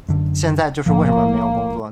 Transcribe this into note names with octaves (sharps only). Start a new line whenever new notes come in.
F#2 D3
B1 A2 F3 A#3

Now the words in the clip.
现在就是为什么没有工作？